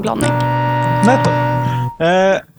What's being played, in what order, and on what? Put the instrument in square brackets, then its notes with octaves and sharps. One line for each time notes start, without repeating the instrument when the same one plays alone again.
[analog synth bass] B2 [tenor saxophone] D4 [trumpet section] A#5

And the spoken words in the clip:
en blanding. Nettopp. Uh,